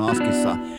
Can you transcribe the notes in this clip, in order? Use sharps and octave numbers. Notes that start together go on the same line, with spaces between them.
B3 D4 E4 F#4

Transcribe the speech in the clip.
askissa,